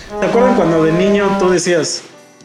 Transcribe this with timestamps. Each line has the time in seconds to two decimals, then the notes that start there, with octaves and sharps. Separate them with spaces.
0.09 G#3
0.32 G3
0.56 G#3
0.79 G#3
1.15 G3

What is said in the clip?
¿Se acuerdan cuando de niño tú decías